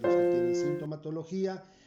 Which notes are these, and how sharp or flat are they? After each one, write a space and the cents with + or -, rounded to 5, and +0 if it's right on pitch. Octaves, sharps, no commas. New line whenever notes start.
F3 +0 F4 +0 C5 +0